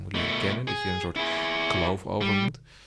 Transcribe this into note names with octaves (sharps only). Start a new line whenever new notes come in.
B2 A3
G#4
E4 G#4
G3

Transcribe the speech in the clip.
moet leren kennen, dat je een soort kloof over moet.